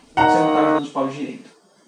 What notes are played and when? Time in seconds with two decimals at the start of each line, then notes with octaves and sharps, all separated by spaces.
0.17 D#3 F#5 A#5